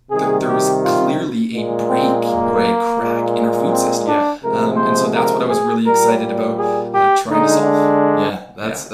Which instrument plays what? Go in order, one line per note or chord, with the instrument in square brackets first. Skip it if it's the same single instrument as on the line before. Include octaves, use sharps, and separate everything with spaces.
[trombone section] C3 D#3 G3 G#4
G4
F4
A#2 G#3
C4
A#3
A#2 G#3
C4
D4
C3 F3 G#3 A#4
C5
A#4
G#4
A#2 G3 A#4
G#4
G4
D3 G#3 D#4
D4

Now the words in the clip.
th- there was clearly a break or a crack in our food system. Yeah. Um, and so that's what I was really excited about uh, trying to solve. Yeah, that's Yeah.